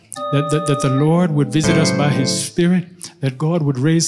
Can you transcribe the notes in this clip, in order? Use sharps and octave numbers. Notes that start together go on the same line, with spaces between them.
C4 D5 D#6
E3 G#3 C4
A2 C#3 F#3 C#4 C5 C#7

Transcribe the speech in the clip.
that, that, that the Lord would visit us by His Spirit, that God would raise